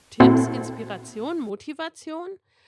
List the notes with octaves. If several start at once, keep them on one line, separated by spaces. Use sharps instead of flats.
A#2 C4 E4 F#4 A4